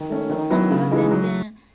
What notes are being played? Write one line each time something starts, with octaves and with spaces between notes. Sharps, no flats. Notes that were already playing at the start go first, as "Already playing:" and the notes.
Already playing: D#3
A3 C#4
D#3
F#3 B3 E4
C#3
E3 G#3 D#4
F#3